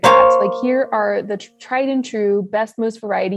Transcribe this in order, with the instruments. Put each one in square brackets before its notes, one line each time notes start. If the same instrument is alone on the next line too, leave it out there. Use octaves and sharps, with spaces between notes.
[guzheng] A#3 C5 C#5 F5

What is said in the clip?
that, like here are the tried and true best, most variety.